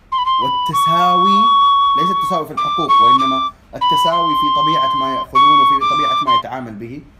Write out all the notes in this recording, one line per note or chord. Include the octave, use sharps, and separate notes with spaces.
C6
B5
C6
B5
C#6
D6
C#6
D6
B5
C6
C#6
D6
C6